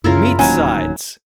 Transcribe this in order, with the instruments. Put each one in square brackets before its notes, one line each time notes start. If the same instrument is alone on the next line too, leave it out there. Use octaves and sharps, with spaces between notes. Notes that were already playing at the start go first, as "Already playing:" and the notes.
[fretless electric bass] C#2 C#3 [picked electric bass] F#2 [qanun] E4 F4 A#4
[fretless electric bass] D1 D#2 [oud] F#3 C#4 D#4 [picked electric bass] A#3